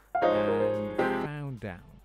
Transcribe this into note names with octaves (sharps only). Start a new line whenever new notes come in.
F5
F3 G#3 D#4 G#4 C5 C#5 D#5
C5
A#4
C5
C3 F3 G#3 C4 G4